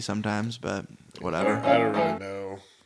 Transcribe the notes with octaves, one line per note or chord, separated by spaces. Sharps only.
C#4
E3 C#4 F5
E3 F3 A3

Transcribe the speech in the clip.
sometimes, but I don't, whatever. I don't really know.